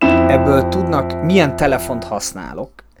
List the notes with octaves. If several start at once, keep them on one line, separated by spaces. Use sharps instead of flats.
F2 E4 E7